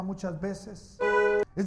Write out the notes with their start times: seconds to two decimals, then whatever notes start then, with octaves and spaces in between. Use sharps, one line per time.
1.01 G#3 B4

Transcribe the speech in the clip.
muchas veces es